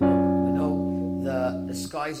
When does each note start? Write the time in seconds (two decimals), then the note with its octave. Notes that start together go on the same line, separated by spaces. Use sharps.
0.01 F#2 F#3 C#4 F4 D5 G#5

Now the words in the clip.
know, we know the the skies